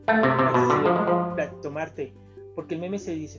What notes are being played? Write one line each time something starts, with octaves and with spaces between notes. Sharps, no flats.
A3
C3
C3
B2
D3
F3
G#3
F3